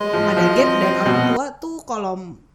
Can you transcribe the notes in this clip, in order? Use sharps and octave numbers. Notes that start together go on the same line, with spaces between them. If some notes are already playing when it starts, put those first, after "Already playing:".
Already playing: G#3 D#5
F3
F3
C4
C4
B2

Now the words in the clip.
ada gap dan orang tua tuh kalau